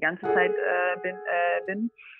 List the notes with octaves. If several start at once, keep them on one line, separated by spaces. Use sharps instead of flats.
G#4 A4 F#5